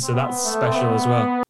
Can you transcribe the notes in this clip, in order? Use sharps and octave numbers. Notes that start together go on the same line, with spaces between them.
C4
B3
A3
C4
B3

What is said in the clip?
So that's special as well.